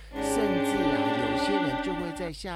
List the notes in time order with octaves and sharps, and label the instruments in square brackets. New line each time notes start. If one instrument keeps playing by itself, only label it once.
[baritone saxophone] G#2 [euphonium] C#4 [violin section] D4 G4